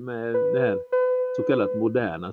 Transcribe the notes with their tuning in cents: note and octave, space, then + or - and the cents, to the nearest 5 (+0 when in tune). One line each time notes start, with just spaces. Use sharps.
B4 +0
B4 +35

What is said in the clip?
med det här så kallat moderna